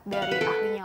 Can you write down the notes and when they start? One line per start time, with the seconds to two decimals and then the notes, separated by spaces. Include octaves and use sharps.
0.13 F5
0.22 F#5
0.31 B4
0.41 A4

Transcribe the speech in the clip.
dari ahlinya